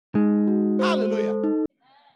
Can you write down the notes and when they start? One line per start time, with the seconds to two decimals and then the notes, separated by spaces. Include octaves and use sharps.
0.15 G#3 D#4
0.48 F#4
0.79 C5
1.12 A4
1.44 D#4